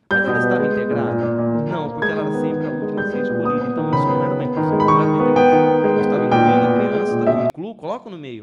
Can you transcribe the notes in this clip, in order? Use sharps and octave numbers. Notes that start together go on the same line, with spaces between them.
G3 G6
B2
B3
G#3
G#3
A#2
A#2
A#2
A#2
A#3
A#3
A#3
G#3 G#6
D#3
B3
D#3
B3
G#3
G3 G6
B3
A#2
B3 D#6
B3
D#3
C#3 B5
B3
B3
B3
D#3
G#3
B5
D#3 C#6
D#3
B3
B3 G5
D#3
B3
G#3
B3
B2
A#2 G5
B3
A#2
G#3
G#3
A#2
B2 E5